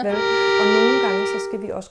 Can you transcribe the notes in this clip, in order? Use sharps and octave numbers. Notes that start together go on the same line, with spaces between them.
G4 A#4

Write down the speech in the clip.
vel? Og nogle gange, så skal vi også